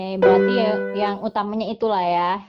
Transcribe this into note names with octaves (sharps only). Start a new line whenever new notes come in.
G3 B4